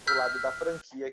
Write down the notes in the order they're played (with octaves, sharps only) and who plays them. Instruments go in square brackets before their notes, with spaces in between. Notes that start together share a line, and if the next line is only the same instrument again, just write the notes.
[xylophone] E6 F6 G6 B6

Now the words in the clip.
para o lado da franquia